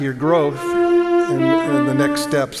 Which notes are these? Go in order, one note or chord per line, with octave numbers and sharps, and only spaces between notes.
F#4
F4
E4
D4
D4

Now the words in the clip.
your growth and, and the next steps